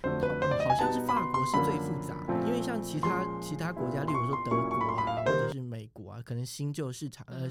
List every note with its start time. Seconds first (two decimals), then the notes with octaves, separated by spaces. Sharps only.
0.04 F2 D3 F#3 A3 C5
0.23 B4
0.42 C5
0.51 D5
0.60 D#5
0.70 G#5
0.79 B2 G3 B3 D#4 A5
1.09 B5
1.17 C6
1.34 C6
1.54 F#2 D3 F3 A#3 B5
2.28 A#2 F3 A3 C4
3.03 A#2 F3 G#3 C#4 C6
3.77 A#2 G3 B3 E4
4.08 C6
4.15 C#6
4.33 C6
4.51 A#2 F#3 A#3 C#4 E4 C#6
4.71 C#6
4.81 B5
4.89 C6
4.98 B5
5.07 F5
5.17 E5
5.26 D#3 G3 A#3 C5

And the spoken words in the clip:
通、呃好像是法国是最复杂的，因为像其他其他国家，例如说德国啊，或者是美国啊，可能新旧市场呃嗯。